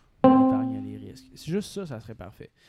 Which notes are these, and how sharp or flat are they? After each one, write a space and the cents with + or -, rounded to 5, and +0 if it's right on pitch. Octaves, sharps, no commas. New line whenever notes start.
C4 -5